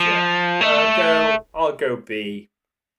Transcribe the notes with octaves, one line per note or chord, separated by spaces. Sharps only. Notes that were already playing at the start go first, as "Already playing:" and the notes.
Already playing: F3
A3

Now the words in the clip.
Yeah, I'd go. I'll go B.